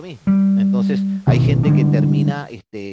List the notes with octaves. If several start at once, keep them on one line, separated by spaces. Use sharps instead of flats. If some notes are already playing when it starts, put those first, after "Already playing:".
G3
A1 G2 B2 D#3
D3 E3 G3 G#3